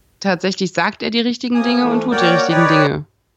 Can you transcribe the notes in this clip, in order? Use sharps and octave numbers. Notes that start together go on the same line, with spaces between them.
C3 A#3 G#5 D#6
E3 F3 A3
A#3 F#4 A#4 C#5 D5 G5
D#4 G4 B4 C#5 D5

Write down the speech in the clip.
Tatsächlich sagt er die richtigen Dinge und tut die richtigen Dinge.